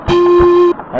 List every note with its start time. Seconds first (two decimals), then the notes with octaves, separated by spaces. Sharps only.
0.09 F4